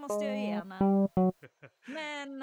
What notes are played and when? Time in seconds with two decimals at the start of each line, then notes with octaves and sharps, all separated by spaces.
0.10 G#3
0.81 G3
1.17 F#3